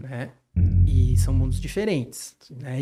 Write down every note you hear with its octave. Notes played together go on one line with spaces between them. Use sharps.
F#1 F2